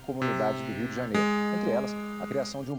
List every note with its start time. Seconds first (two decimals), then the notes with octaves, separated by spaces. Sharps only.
0.22 C3
1.14 G#3